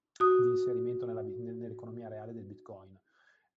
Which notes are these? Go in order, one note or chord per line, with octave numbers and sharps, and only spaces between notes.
F#4 D#6